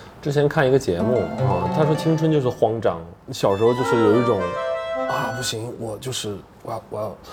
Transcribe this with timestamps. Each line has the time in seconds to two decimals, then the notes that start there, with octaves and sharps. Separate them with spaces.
1.00 A3
1.15 F5
1.38 C3
1.50 A5
1.66 F#3
1.82 F2
1.95 D5
3.49 A5
3.65 B5
3.84 A#4
4.13 D5
4.39 C5
4.56 E5
4.75 E5
4.96 C4
5.08 F#6